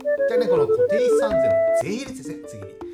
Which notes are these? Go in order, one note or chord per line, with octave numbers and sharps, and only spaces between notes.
D5
C#5
B4
B4
A4
A4
B4
D5
B4
A4
C#5
E5